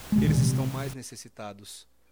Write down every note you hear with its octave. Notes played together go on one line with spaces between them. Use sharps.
G#3
C3
D#3
A#2
C3